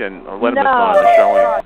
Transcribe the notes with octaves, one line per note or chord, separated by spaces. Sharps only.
D5
F5
E5
D5